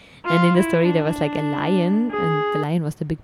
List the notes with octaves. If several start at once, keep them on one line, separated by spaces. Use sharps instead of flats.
F4
E4
D4
G#4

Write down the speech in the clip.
And in the story, there was like a lion, and the lion was the big